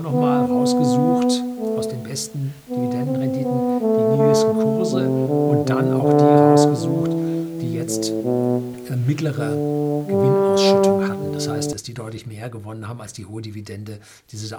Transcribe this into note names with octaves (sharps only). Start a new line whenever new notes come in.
B3
B3
A3
B3
C4
B3
A3
A3
A3
C3
D3
C3
D3
E3
E3
A2
B2
D3
G3
D3